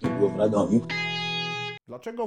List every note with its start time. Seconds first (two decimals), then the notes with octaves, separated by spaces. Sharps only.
0.04 B2 E3
0.91 G#4